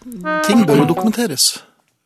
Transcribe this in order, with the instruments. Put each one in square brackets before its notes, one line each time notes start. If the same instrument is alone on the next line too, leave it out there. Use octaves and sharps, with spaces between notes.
[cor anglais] D#4
[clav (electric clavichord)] C4
A3
B3
F#3